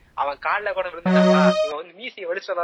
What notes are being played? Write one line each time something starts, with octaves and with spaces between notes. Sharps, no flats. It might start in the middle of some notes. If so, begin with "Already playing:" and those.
F#3 D#5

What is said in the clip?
அவன் கால்ல கூட விழுந்துட்டான்ப்பா. இவன் வந்து மீசையை வலிச்சுட்டு